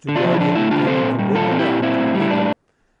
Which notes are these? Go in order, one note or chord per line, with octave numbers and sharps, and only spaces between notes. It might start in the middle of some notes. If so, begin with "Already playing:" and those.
D3
D4 F4
F3
E4
D3 D4
A3 E4
D3 D4 F4
C4 A4 C5
A#2
G3
A#2 F4 A4
C4
E4 G4
A#2
C4 E4
A2
G3
E4
A2 D4